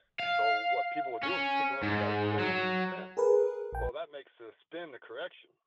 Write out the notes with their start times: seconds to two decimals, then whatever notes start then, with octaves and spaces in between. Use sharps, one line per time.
0.20 F5
1.23 C#4
1.83 G#2
2.40 F#3
3.17 G#4 A#4 B4
3.73 A#1 G5